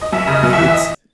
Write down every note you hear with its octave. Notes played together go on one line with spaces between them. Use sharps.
D#5
F#2 E5
C#3
D#5
F#2
E3 E5
E5
D#5